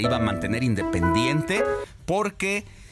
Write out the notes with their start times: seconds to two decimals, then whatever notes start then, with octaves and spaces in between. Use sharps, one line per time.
0.04 E2 D5 E5
0.81 E4
1.02 B4
1.57 G#4 C#5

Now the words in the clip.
iba a mantener independiente porque